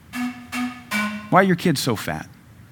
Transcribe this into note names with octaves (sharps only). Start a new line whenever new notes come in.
B3
B3
G#3